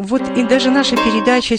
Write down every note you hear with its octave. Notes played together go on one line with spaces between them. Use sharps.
G3 C4 C#4
D#4 C5 C#5